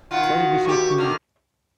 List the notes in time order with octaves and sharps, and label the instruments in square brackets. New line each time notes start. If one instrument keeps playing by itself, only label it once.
[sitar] D#3 F4 [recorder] F#5
[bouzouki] F#4
[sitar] D#2 G4 [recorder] C#6
[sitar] D3 D#3 [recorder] F6